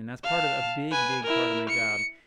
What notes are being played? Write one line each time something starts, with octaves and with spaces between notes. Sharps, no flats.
F5 A5
B4 G#5
E4 A#4
C#7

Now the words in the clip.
And that's part of a big, big part of my job